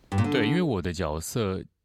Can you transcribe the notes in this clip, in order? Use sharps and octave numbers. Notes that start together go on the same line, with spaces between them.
G2
A#2
D3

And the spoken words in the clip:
对，因为我的角色